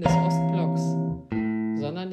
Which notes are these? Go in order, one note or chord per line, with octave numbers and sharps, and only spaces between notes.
D#2 C3 E3 C#5 F5 A#5
A2